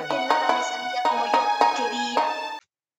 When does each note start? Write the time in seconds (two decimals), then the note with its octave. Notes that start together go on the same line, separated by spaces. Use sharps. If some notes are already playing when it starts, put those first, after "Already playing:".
Already playing: F#5
0.10 E4
0.30 D#4
0.49 E4
1.04 D#4 G#5
1.34 D#4
1.61 D#4
2.17 D#4 A5